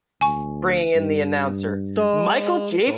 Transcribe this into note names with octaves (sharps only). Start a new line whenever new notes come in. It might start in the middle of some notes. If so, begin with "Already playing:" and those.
D2 G#5 C#6
G2